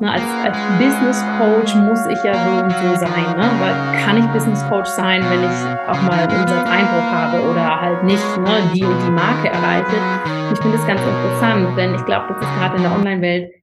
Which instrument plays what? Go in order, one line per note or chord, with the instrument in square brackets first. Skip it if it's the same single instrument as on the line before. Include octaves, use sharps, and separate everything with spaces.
[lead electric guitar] A#3 [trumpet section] C#4 F4 G#4 B4 F#5
[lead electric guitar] G#3
[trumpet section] F#4 C#5 F5
[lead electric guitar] A#3
F#3
[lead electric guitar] F3 [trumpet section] D#4 F#4 A#4 C#5 F5
[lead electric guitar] C#3
[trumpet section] F#4 C#5 F5
[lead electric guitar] B2
[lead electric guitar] C#3 [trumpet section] F4 B4 F5
[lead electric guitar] D#3
G#3
B3
A#3
[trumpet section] B3 F4 A#4 C#5
[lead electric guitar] G#3
F#3
[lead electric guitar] B2 [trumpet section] B3 F4 G#4 B4
[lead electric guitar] D#3
F3
F#3
[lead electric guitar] D#3 [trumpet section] D#4 A#4 C#5
[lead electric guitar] D#3
B2
[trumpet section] A#3 D#4 F#4
[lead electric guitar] C#3
F3